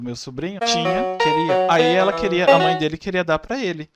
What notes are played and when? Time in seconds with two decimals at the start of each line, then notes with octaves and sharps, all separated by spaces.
0.61 A#3
0.85 F#3
1.20 A#4
1.49 F#3
1.79 B3
1.99 E3
2.12 E3
2.47 C#4
2.60 F#4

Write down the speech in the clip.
meu sobrinho, tinha, queria. Aí ela queria, a mãe dele queria dar pra ele.